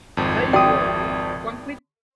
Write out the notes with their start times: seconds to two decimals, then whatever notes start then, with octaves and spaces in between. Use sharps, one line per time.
0.17 G#1 F2
0.53 F#4 D5 E5 G5 D#6